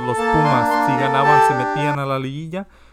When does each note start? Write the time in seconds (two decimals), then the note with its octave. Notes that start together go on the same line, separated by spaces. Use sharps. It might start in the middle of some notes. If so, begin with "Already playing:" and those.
Already playing: A4
0.17 A#3 A5
0.44 D4 C6
0.70 A#3 C6
0.97 A4 A#5
1.24 G4 A5
1.50 D4
1.76 D4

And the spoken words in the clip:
Los Pumas, si ganaban, se metían a la liguilla.